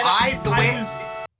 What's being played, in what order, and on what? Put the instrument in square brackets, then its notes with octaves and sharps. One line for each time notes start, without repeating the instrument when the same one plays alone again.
[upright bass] F#3 [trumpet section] F#4 A4 E5
[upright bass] E3
D3
C#3